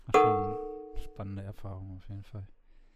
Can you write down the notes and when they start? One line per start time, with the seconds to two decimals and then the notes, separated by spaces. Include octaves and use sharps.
0.14 D#4 A4 A#4 F#5 C#6 D#6